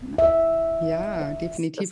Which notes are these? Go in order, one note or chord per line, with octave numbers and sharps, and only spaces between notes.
E5